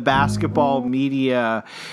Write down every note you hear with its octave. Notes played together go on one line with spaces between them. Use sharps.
G#1
B3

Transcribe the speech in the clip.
basketball media